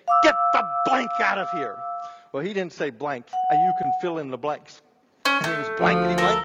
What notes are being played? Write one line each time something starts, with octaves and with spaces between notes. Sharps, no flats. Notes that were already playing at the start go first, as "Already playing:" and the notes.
F5 D6 E6
F#5
C#4
A3
D2 F3
A4 A#4